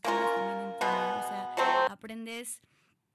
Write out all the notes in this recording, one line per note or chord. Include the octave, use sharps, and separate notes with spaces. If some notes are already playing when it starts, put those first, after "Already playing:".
A#3 C#4 F4 A#4
B2 G#3 B3
F#3 A3 C4